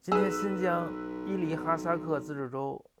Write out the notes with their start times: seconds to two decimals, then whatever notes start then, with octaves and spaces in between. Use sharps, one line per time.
0.12 B1 G#4 B4 E6